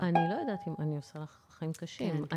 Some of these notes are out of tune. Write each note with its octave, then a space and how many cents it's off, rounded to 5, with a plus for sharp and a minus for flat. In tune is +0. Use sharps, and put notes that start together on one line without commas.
G#5 -35